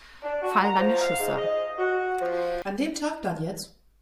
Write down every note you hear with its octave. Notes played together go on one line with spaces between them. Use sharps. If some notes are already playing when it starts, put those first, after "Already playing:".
D4
F#4
A#5
F3
F5
G#2
D#5
F#4
F3